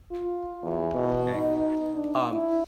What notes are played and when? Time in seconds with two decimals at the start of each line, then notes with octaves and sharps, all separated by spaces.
0.11 F4
0.62 E2
0.94 B2
1.35 D#4
1.95 D4
2.32 E4